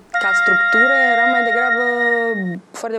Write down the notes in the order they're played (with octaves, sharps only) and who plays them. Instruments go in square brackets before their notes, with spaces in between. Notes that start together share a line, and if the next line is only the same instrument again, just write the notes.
[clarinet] F5 [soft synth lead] A#6